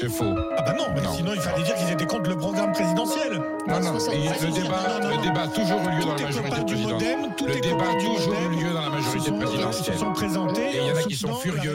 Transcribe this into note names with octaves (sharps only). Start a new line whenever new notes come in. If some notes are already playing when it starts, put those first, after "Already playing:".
E4
E4 E6
C#5 D#6
C#4 E5
C#4 D#5
C#4 D#5
C#4
G#4
C#5
C#5 D#5
C#5
G#4 E5
D#4 D#5
D#4 D#5
C#5
D#4
D#4
D#4 E5
D#4 D#5
E5
D#4
D#4
C#5 D#5
D#4
D#4 D#5
G#4
A#4 F#5
D#4
A#4
C#5
D#4 G#5
D#4
C#5
C#5
A#4 F#5
A#4 F#5
D#4 A#5
D#4 F#5
C#5
D#4 E5
C#5 F#5
D#4 F#5
G#4
G#4
G#4
G#4
E4
G#4
E4
E4
G#4 G#5
E4
B4
B4
E4 A#5
B5
B4 A#5
E4
B4
D#4 C#6
D#4
F#4
F#4
D#4 D#6
F#4
D#4
D#4
C#5 D#6
F#4
C#5
D#4
F#4 C#6
D#4
D#4
C#5
F#4
B4
B4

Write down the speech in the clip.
C'est faux. Ah bah non, mais Non, sinon il fallait non. dire qu'ils étaient contre le programme présidentiel. Non, non, 60, il- pas le débat, Non, non, le débat a toujours eu lieu dans la majorité présidentielle. Le les débat a toujours eu lieu dans la majorité sont, euh, présidentielle. se sont présentés Et il y en a qui sont furieux.